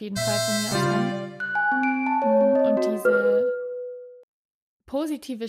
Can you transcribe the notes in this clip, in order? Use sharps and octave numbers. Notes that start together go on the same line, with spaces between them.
A#2 C5 E5
C#3 G3 F4 D5
F#6
G#5
C4
D7
A5
C#5
C4
D#5
F#4
B4